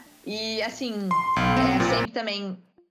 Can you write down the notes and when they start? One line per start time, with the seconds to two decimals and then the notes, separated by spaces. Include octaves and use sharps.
1.11 C6
1.36 B1
1.57 C4
1.80 A#2